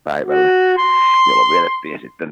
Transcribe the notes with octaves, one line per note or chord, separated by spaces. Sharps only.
F#4
C6